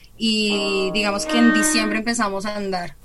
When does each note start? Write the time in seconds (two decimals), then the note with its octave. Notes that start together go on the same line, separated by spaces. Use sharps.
0.49 D#3 G#3 C#4
1.27 D4 D#4 F4 C#5
1.60 F4